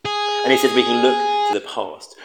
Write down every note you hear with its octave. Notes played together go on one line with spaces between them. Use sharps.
G#4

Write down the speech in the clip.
And he says we can look to the past.